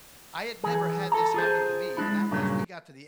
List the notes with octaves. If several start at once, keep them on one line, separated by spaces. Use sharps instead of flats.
E3 G#4
A4 A5 A#5
F4 G#4 C5
G#3 C4 D4 E4
G2 A#2 C#3 F#3